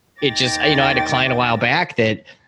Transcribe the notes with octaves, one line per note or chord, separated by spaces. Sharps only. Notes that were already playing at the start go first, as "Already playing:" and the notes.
D#2 D#3 G5 D6 A6 A#6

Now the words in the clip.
it just you know i had a client a while back that